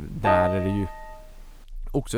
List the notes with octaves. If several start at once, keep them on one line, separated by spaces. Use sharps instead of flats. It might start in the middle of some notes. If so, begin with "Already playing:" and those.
D#5 A5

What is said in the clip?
där är det ju också